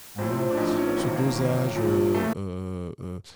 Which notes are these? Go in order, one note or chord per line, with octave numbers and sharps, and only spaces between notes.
A#1 A2 F3 C4
C4
D4
A#1 A2 F3 D#4
C#4
B3
G1 G2 D#3 F#3 C4
A#3
G1 G2 D#3 F#3
A#1 A#2 F3
A#2 A3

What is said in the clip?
en moi. Ce dosage euh, euh, euh,